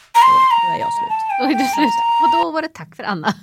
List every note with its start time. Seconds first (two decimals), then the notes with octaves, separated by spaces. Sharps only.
0.15 A#5
0.22 C6
0.51 A#5
0.80 A#5
1.09 A5
1.30 G5
1.53 G5
1.73 A#5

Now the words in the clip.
Då, då är jag slut. Då är det slut. Och då var det tack för Anna.